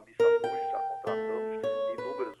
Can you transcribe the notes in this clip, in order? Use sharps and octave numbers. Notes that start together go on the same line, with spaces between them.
A#4
G5
A3
C#5
B4